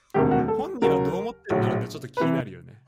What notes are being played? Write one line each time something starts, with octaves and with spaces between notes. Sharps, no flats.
E1 D2 C3 D#3 G4
F#4
A4
D#2 C#3 F#3 A#4
A#1 A2 F#3
B4
C3 E3